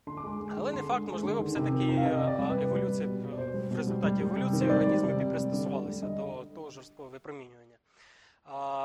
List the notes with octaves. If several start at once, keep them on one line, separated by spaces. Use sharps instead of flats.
D3 C6
D6
G#3 C6
G#3
D3
D3 C6
G#3
G#3
D3
D#3
C3
D#3
C3
F5
C3 D#5
C3
D5
G3
B4
C3
G3
G3
B2
B2
D5
B2 C5
G3
B2
G3
G3
G3
C3
D#3
C5
G3 D5
G3
C3
C3
G3
D3
G3
G3
D3 D#5